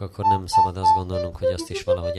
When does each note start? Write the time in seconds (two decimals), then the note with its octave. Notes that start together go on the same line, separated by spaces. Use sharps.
0.23 A5
0.52 A5
0.83 A5
1.12 D5
1.42 C5
1.57 E4
1.72 G4
1.87 C5
2.01 D5